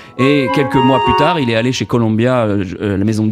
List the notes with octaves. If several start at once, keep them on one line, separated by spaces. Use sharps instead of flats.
C5 C#6
C#4 B5
G#4 A#5
F#4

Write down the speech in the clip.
Et quelques mois plus tard, il est allé chez Columbia, euh, euh, la maison de